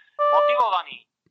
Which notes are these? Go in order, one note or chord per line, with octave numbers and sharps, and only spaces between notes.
D5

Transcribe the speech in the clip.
motivovaný,